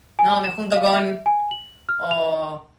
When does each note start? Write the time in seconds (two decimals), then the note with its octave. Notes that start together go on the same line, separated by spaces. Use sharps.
0.19 G#5
0.44 E7
0.76 F5
0.93 E5
1.26 G#5
1.51 F#7
1.89 F6
2.11 F7